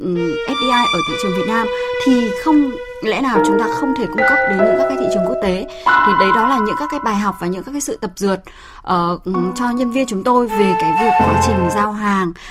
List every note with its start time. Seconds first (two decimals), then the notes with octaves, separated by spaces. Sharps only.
0.16 A#4
0.52 D6
1.09 B4
3.35 D#4 A#4 A#5
4.18 C5 G5 F#6 B6
4.59 F#4 D#5 E5
5.86 B5 C6 E6 F#6
9.34 B3 C#6
10.50 A4 A5
10.97 F#5
11.19 F2 C3 G#3 A3 C5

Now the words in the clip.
FDI ở thị trường Việt Nam thì không lẽ nào chúng ta không thể cung cấp đến những các cái thị trường quốc tế? Thì đấy đó là những các cái bài học và những các cái sự tập dượt uh, cho nhân viên chúng tôi về cái việc quá trình giao hàng